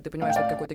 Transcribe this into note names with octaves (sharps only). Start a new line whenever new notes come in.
A2 F5
G5
D5 F5